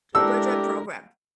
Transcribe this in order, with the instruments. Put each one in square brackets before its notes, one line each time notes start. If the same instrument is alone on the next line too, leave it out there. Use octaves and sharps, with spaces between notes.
[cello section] G#3 E4 A#4 [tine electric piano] D4 A4 [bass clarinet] G4 [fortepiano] E6